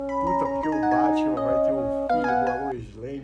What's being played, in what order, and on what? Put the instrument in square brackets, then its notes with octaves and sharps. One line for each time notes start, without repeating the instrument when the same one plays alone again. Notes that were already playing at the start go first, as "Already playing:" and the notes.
Already playing: [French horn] C#4
[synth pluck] B5
A#5
A#5
[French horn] D#4 [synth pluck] A#5
[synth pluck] G#5
F#5
G#5
[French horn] C#4 [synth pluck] D#5
[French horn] C#4
[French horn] B3 [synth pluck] F5
[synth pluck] G#5
F#5
G#5